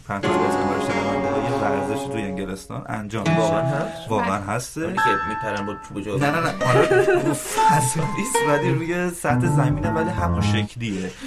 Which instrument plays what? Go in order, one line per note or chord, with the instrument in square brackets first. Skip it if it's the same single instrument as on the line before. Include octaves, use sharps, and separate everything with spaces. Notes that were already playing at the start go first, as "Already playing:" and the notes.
[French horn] C#3 [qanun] F#3 D4 F4 [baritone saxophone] G#3
[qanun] F#3 [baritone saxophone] A#3
[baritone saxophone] C3
[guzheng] E3
[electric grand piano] A5 E6 G6 G#6
[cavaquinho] D5
D#5
A4
C6
A#4
[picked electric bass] B2
D3
F#1
A2
F2
G#2